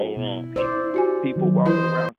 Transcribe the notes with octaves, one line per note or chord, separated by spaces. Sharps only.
B2 E4
C5 D5 E6
F#4 G4 G#5
D#3 F#3
E3 E4 C5 D#5 D#6